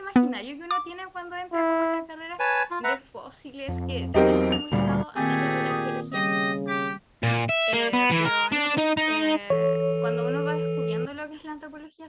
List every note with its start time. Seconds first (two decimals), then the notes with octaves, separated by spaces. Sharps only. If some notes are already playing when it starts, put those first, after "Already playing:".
0.16 B3
0.71 D6
1.53 E4
2.39 B4 C#5 G#5 A5
2.71 F4
2.84 B4 E5 F#5 A#5
3.68 F2
4.14 E2 F#3 C4 D#4 G4 A#4
4.52 F7
4.72 D2 A#2 G3
5.16 A#2 D#3 A3 A#3 C4 G4 G#4 G#5
5.69 D#6
6.13 C#3 G3 G4 D#5
6.67 G4 D6
7.23 A#2
7.49 E5
7.73 A#3
7.94 B3
8.11 E3
8.25 A#4
8.52 D4
8.77 D#4
8.97 D#4
9.50 E3 A4 C#5